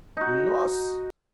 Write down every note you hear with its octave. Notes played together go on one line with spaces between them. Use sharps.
D#4 F#4